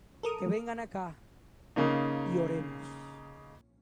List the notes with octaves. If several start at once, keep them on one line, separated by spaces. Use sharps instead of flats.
A4 A#4 D#6
C#3 A#3 D#4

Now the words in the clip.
Que vengan acá y oremos.